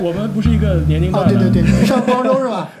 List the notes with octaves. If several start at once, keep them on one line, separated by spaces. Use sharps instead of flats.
D3
D#2
D3
D3
A#2 G3 A#3
C2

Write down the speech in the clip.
我们不是一个年龄段哦，的。对对对，你上高中是吧？